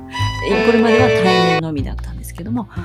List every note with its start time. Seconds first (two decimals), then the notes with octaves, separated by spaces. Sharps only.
0.14 B5
0.50 A3 B3
0.86 A3 D5
1.25 F#4 B4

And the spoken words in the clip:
これまでは対面のみだったでけども、